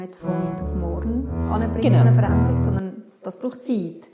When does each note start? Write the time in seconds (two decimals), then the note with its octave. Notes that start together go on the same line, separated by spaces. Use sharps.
0.21 E3 F#3
0.56 D2
1.26 E2
1.82 B2
2.24 E2 B2